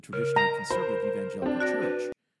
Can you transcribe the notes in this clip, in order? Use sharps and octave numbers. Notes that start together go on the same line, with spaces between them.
C#3 A#4
A#5
A#4 C5 B5
C4 D4
F#4 D5 A#6
B4